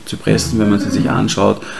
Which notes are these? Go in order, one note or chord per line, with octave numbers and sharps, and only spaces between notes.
E2 C#3 E3
D#4
D4
C#4
C4
C#3 E3 B3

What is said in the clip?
Zypressen, wenn man sie sich anschaut,